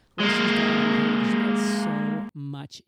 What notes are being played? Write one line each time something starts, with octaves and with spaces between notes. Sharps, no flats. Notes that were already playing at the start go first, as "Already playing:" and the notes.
G#3 A#3